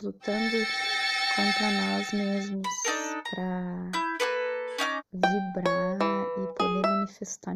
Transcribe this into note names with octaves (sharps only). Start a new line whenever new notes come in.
G5 E6 A6 A#6 C#7
B5
D4 D#4 A4 A#4
A#5
E4 G6
A#3 G#4 A4 B4
C#4 D#4 F5 D6
G5
C#5
E3
G#4
E5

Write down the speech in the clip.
lutando contra nós mesmos para vibrar e poder manifestar